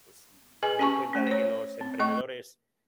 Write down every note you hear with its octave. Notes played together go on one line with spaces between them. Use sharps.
G#4 B4 D#5 G#5
C#4 G4 G#5 A5 C#6
A3 C#4
C5 C#5
C4
A3 D#5 C#6